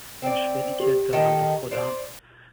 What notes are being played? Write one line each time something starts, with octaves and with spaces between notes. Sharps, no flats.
C4 D5
G4
D#3 A4 D#5
C5 D5